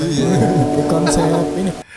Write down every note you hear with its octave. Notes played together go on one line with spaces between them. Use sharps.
F#2 D3 B3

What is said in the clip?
Di konsep ini